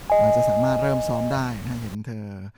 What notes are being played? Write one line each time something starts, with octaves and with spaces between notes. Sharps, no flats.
D#5 G#5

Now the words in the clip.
จะสามารถเริ่มซ้อมได้นะเห็นเธอ